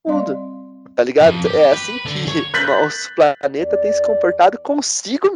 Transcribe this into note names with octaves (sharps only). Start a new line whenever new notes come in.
G3 C4 D5 D#5 F5 C6
F2
G4
B4
D3
C#5
F#6 G6 A6 B6 F#7
E2 D5